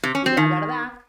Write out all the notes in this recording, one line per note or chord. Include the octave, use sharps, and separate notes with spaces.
C3
C#4
C4
D#3